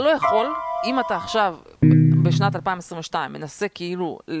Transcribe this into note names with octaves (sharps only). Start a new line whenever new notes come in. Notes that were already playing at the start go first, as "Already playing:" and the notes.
E5 F5 B5 C6 D6
B2 D#3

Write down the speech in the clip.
לא יכול, אם אתה עכשיו, בשנת 2022, מנסה כאילו